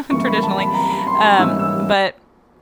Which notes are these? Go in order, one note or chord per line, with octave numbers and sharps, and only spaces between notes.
F#2 C#3 E3 G3 A#3 C#6
B5
A5
B5
A#5
B5
C6
C#6
G#2 E3 G3 A#3 C#4 E6
E6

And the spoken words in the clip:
traditionally um, but